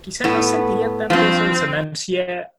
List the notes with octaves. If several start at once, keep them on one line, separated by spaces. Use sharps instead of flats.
A2 B3
G2 F3 C4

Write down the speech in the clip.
quizá no sentiría tanto esa disonancia